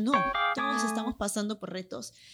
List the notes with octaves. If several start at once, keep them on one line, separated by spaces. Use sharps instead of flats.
C#5 G5
G#4 F5 G5 D6
A3 G#5 D6 D#6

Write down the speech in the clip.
No, todos estamos pasando por retos